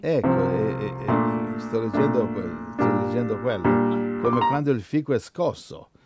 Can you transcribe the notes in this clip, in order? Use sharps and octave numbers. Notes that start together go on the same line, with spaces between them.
C2 C3 F3 C4
A#2 A3 D4 C6
A#2 A3 D4
A#2 G3 A#3 D4
A#2 G3 A#3 D4
D6
C6
A#5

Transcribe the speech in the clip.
Ecco, e, e, sto, leggendo, sto, leggendo, quello, ah. come quando il fico è scosso.